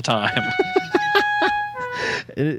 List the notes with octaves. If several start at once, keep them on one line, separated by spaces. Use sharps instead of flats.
F#5
G#5
B4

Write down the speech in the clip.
time. It,